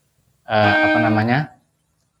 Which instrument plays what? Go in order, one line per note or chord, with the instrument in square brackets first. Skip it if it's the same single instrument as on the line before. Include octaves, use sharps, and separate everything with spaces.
[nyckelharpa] D#4 [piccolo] G5